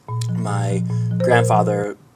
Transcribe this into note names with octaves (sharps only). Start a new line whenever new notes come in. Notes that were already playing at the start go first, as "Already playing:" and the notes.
A#2
F3
A#2
F3
A#2
F3
C5
A#2 A#4
F3